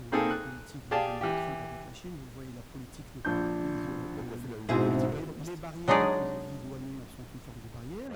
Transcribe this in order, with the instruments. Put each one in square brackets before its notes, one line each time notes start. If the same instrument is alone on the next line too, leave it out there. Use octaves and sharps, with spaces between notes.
[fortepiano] A#3 C4 D#4 G#4 A4
F#6
G4 G#4 D5 F5 G5 A5
E3 G4
[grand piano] A#1 D4 G6
[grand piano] G#2 B2 [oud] C4 E4 G#4
[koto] F#3 G#3 D4 D#4 G#4 D5